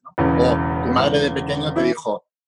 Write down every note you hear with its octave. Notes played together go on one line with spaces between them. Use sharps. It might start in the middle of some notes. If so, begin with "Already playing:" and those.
E1 E2 C#3 E3 C#4
E1 E2 C#3 G#3
E3 C#4 E4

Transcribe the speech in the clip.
¿no? O tu madre de pequeño te dijo,